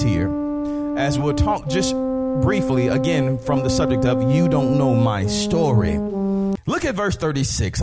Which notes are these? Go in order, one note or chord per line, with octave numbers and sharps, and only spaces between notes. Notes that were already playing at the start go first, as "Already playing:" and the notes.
Already playing: D4
C4
C4
G#3
G#3
G3